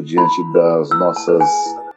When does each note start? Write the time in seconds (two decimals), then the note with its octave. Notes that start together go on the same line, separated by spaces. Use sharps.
0.17 E4 B5
0.55 G#4 B4
0.91 E4 E6
1.16 A5
1.28 G#4 B4
1.40 G#5
1.66 E4